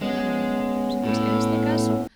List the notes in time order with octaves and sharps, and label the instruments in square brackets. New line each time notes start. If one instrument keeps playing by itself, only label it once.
[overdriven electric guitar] G#3 [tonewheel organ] B3 C#4
[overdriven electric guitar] A2